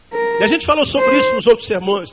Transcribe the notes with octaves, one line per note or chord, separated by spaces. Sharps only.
A#4
C5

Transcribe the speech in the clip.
E a gente falou sobre isso nos outros sermões.